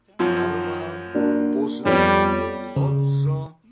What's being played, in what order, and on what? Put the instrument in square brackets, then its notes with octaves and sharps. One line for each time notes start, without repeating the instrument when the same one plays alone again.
[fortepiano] F#2 F3
[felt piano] A#3 D4 F#4
[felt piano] F2 B3 [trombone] G3 [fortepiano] C#4
[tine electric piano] C#3